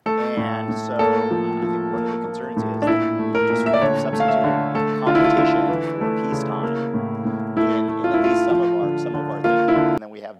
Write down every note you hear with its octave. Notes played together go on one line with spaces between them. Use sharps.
A3 A4
A2
A2
A#3 A4
F3
F3
A#3
A#3
A2
D4
A#2 E4
A3
A#4
A#2
E5
D5
D3 C#5
A3
F5
E5
D3
A3 A4
D3 F4
E4
F4
D3 E4
E3
A3
C#3
A#3
A2
A2
A3 E4
A3
F4
E4
A3 F4
F3
D3
D3
A#3 F4
E4
D3